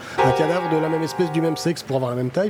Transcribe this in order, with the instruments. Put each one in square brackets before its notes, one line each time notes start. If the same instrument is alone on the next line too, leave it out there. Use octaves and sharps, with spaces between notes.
[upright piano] F#4 G4 A#4 C5 G#5